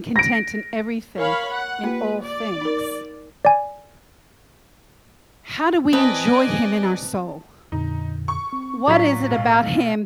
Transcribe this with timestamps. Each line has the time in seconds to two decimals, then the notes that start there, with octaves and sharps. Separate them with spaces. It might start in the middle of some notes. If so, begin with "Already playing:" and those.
0.16 A#6 D7
1.18 A#4 C#5 F5 G#5 B5
1.51 F#5
1.84 A#3 F4 G4 B4
2.22 D5
2.61 D#4 A#4
3.45 D5 G#5
5.93 C4 B4 D5 D#5 G#5 A5 D#6
7.72 F2 A#2 D3 D#4
8.28 C#6
8.53 C4
8.88 A2 F#3 D4 F4 C#6 B6
9.30 B1 F5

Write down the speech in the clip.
content in everything, in all things. How do we enjoy Him in our soul? What is it about Him